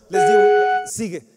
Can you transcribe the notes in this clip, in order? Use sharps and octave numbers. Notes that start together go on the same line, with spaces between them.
G#4 F#5